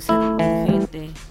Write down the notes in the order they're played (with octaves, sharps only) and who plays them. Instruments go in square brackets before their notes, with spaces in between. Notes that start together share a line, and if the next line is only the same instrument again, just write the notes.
[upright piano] A3 [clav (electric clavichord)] E4
[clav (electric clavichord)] E3
[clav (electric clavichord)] E3 [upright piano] G3